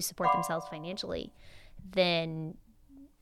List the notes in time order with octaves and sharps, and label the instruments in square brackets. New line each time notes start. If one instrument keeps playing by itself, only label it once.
[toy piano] D5 F5 F#5 B5 C6 D6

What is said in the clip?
support themselves financially, then